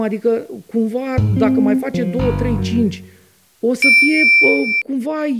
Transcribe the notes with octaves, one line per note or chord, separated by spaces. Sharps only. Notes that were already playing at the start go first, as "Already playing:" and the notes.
G#2
C4
F3
G1
F#2
D7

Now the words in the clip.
adică cumva dacă mai face 2, 3, 5, o să fie uh, cumva